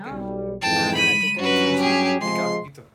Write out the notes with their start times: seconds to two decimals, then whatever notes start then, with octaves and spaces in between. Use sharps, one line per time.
0.10 B1 G3
0.62 F2 G#2 E3 G5 A5
0.96 B5 D#7
1.39 G2 F#3 C#4 F#4 B4
1.80 G4 G#4
2.21 C3 F3 G#3 C6